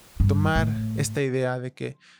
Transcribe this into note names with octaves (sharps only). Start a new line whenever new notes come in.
G2
A2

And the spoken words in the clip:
tomar esta idea de que